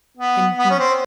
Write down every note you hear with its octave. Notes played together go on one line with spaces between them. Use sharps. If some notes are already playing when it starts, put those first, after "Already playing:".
B3
B3
C#4
C4